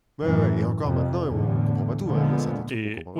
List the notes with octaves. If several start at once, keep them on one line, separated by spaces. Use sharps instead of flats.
F#2 A2 E3
F2 C3
E2 A2 D3
A#2 D3 F3 G#3 B3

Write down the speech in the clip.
Ouais, ouais, et encore maintenant, on, comprend pas tout. hein. Il y a certains trucs qu'on Et comprend pas.